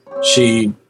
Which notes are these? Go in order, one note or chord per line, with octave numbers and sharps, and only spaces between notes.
C4 G4 C#5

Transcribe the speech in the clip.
She,